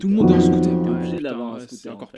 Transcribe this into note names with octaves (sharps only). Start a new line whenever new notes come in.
F2 D#3 F#3 B3 F#4